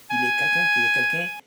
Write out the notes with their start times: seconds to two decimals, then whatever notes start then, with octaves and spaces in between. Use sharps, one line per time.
0.10 G#5